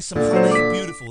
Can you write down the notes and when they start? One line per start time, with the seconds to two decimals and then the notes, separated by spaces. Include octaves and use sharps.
0.16 A#2 D3
0.33 F#3 C5
0.52 D6 B6